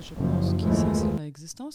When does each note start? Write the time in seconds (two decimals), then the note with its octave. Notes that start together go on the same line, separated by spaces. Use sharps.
0.19 F#1 F3
0.62 D#2 E3 F3 G#3 A3